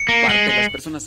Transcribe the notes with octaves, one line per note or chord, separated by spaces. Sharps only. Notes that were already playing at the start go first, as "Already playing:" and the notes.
Already playing: C#7
A#3
G#3 F#7
G#3